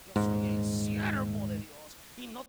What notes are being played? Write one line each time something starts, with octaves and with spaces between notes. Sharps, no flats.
D#1 G#2